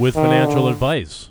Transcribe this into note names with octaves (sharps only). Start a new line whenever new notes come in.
D#3
D3